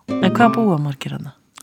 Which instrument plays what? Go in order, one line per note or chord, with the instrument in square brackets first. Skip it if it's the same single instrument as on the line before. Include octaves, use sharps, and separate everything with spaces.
[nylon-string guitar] C4 F#4 D5
[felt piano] A#2 G3 G#3 [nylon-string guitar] D#4 D#5
[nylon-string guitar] C3 A3 [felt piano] C6 D6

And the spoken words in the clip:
En hvað búa margir að